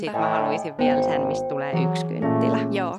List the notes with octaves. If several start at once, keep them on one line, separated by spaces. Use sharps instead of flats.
A2 D#5 G5 G#5
G#1 B3 C5 G5
E3 F#3 G#4
A#2 A3 C#4 G#4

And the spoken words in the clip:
sitten mä haluaisin vielä sen, mistä tulee yksi kynttilä. Joo,